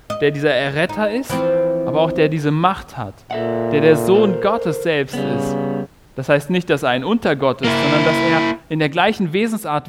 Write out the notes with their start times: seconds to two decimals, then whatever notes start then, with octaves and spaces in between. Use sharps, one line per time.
0.10 D#5
0.89 D#4
1.29 E3 F3 C4
3.31 A#2 A4 E5 F#5
4.15 A4 A#4 C5
5.13 C#3 G3 B3
7.64 A#3 E4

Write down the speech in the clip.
der dieser Erretter ist, aber auch der diese Macht hat, der der Sohn Gottes selbst ist, das heißt nicht, dass er ein Untergott ist, sondern dass er in der gleichen Wesensart